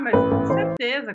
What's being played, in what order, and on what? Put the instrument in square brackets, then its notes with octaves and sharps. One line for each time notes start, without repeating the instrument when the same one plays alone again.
[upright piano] A1 B4
A1
E3 C5